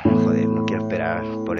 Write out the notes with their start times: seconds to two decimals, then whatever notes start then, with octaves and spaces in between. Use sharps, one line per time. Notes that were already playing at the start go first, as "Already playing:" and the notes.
0.05 A2 E3 B3